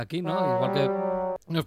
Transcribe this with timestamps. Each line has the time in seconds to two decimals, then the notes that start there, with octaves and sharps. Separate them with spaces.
0.25 F#3
0.59 G3
0.95 F#3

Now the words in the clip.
aquí, ¿no? Igual que nos